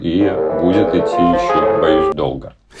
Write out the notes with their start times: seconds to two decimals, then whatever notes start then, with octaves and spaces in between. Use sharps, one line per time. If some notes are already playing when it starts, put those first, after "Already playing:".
0.20 C2
0.36 D#2
0.49 E3
0.71 A#2
0.87 E2
0.99 A3
1.12 F4
1.33 F3
1.49 G#4
1.62 A2
1.87 G4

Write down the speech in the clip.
и будет идти еще, боюсь, долго.